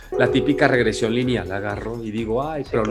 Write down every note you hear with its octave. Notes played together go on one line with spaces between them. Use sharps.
F#4 G#4 B4